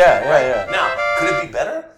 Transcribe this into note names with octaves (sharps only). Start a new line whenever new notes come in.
F5 A5
G5 A#5
F5 A5
E5 G5
D5 F5
C5 E5
D5 F5